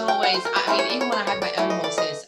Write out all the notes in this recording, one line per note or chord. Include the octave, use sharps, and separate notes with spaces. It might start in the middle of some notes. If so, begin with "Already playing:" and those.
Already playing: F#3 A3 C#4
G5
F#5
C5
A#4
B4
E3 A3 C#4 C5
C#5
D5
C#5
C5
C#5
D5
E3 A3
D#5
D5
D#5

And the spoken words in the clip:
always, I mean, even when I had my own horses,